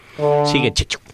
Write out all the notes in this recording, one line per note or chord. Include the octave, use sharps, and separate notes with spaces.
D3